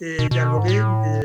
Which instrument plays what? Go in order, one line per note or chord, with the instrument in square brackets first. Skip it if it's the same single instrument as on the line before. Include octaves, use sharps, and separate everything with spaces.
[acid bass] B2
B2
G#2
A2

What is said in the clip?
در واقع